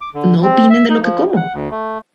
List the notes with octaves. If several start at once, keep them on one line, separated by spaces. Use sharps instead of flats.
D6
D3
C4
E5
D#4
F3
F#5
D2
A3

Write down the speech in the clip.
no opinen de lo que como.